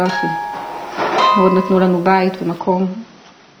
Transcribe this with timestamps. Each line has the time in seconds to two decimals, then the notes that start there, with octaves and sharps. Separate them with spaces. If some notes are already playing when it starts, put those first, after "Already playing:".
0.06 A#4 G#5
1.18 C5 D#5 B5